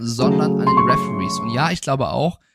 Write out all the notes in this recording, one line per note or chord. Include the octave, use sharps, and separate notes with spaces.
C#3 F#3 A3
C6
C#6
C#6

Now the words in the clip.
sondern an den Referees. Und ja, ich glaube auch,